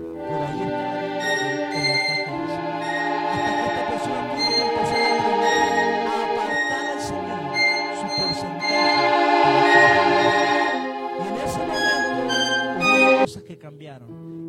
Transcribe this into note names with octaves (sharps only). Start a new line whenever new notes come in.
D4 G4
A#6
C7
D4 F4 G#4
A#6
A#6
A#3 D#4 G#4 C7
C7
A#6
D4 F4 G#4 A#6
C7
C7
D4 F4 G#4 C7
A#6
A#6
C4 F4 G#4
G#6
G6
C4 D#4 G4 D#6